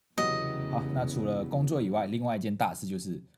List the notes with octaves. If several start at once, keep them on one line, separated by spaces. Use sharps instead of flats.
F1 E2 C#3 F#3 B3 G4 D#5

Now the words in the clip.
好，那除了工作以外，另外一件大事就是